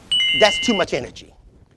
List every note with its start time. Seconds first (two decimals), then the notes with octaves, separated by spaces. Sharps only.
0.12 F#7
0.20 C7
0.29 F7